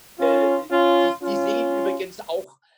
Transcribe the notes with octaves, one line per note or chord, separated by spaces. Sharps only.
C#4 F4
C#4 F4
C#4 F4